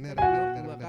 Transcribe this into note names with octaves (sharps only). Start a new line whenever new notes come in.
G#5
F#4 F#5